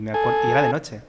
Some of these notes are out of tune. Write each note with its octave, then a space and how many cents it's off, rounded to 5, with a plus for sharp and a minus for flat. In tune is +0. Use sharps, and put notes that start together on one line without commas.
A4 +0 G#5 +0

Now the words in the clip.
me. Y era de noche.